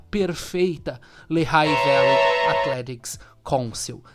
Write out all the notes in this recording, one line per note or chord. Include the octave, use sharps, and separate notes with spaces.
B4 C#5 E5 A5 A#5 C6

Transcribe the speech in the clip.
perfeita Lehigh Valley Athletics Council.